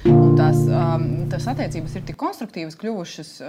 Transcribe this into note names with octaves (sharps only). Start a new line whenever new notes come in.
A#2 D3 A#3 F4